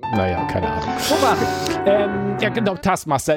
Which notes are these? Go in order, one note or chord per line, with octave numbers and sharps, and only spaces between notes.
A5
F#2 G5
D3 A5
A3 A5
C4 F#5
F#2 G4
D3 F#4
A3
E4
F#4
C4 F#4
G4
F#4
C2
B2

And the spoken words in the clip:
Naja, keine Ahnung. Wo waren wir? Ähm, ja, genau, Taskmaster.